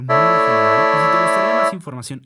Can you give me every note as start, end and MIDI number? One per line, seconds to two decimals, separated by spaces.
0.09 1.68 57
0.09 1.68 64
0.09 1.68 69
0.09 1.68 73
0.09 1.68 74
0.09 1.68 76